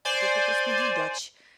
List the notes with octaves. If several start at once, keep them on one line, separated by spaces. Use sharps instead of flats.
C5 D5 G#5